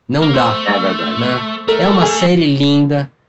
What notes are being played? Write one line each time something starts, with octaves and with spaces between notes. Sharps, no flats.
A#3
A3 C5
A3 A#4
A4
G#4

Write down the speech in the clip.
Não dá. É verdade. Né? É uma série linda.